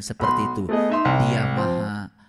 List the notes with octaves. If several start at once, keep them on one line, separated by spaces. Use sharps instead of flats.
B1 B5 C6
A3 B3 G#4 D#5
D#4 E5 C6
C2
F3 C4